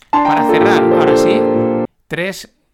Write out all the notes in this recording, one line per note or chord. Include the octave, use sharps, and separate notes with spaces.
D4 A5 C6
G5 A#5
A#3
F4 A4
A#2 G4
G4 A#4
F3
A4 C5
D4 A4 C5
A#3
A#2